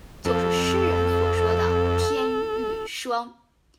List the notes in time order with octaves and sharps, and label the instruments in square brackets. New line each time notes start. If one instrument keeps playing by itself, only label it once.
[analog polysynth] F2 [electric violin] A4